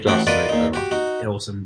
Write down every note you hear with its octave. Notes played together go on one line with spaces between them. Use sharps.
A1 A2 F#4 F#5 G5
F4 F#4 A#4 B4 D5 D#5
A#2 D#4
F#4 G4
D#4 F#4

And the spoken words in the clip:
just sneak over. Awesome.